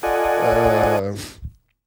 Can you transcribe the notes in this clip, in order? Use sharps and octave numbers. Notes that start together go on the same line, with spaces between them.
F4 A4 D5 D#5 F#5 G#5